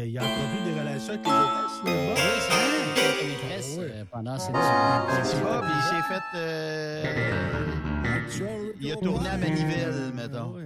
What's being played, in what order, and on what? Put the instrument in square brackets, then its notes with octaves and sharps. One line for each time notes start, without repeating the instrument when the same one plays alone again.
[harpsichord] A2 G5 C6
[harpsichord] A2 C#4 [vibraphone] A5 E6
[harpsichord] F2 D#6
E4 A#4 C5 C#5 F5
D4 D#4 F#4 A#4 C5 D#5
C4 C#4 G4 A#4 B4 F#5
[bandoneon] F#3
B2 C#4 F4 D#5 A#5
F#2 C3 C5 G#5
G#2 C3
G#5 E6
A5
[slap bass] C3
A#2
F#2
D#2
D#2
D2
A#2
[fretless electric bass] F#3
C2
D#3
C3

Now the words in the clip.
a, il, a, entretenu des relations avec les hôtesses, Bob. Oui, ça hein? a eu quelques maîtresses ah euh, pendant cette... Ah oui. puis, puis, Bob, il s'est fait... Euh, ah il a tourné à Manivelle, mettons.